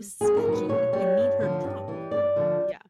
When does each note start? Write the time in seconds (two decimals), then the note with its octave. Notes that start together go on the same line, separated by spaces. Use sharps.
0.21 F#2 G#4
0.37 A#4
0.45 D#3 F#3
0.52 B4
0.69 B2 C#5
0.93 G3 C#5
1.17 G2
1.41 D3 F3
1.64 G2
1.88 E3 G3
2.11 G2 D5
2.36 D3 F3